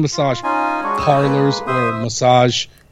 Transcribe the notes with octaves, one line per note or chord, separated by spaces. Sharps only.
F4
C#4 D#4 F4 G#5
G#3 D4 F#4 C#5
G3 C#5 D#6 E6
G#3 A#3 B4
C5 E5 D#6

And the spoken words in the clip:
massage parlors or massage